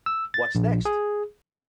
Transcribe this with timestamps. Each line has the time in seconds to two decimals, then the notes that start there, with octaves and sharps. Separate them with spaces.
0.06 E6
0.34 A6
0.55 A#1
0.85 G#4